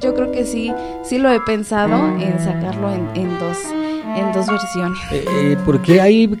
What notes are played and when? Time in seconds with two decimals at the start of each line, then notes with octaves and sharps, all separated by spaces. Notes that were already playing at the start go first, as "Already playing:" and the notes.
0.01 C4 D#4 B4 D5
0.67 E4 F4 B4 F#5 A5
1.28 B5 D6 E6 F6 G#6 C7
1.83 D#3 F#3
2.20 E3
2.68 A2
3.27 G4
3.68 D#4
4.05 A3
4.48 F5 C#6 F6
5.27 F#3 C5
5.88 F#4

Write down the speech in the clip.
yo creo que sí, sí lo he pensado en sacarlo en, en dos, en dos versiones. Eh, porque hay